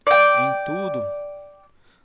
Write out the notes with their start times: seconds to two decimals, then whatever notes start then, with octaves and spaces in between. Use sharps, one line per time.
0.07 D5 G5